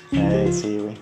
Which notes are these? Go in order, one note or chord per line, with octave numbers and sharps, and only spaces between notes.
C#2 C#3 F3 C#4
E4
G4
F4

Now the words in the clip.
Eh, sí, güey.